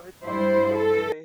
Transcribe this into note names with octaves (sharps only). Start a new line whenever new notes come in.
G2 G3 E4 C5
A4